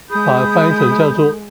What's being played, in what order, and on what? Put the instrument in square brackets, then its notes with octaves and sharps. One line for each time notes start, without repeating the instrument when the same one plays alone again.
[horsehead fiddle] G#3 [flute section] B5 D#6 G6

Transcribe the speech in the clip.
把它翻译成叫做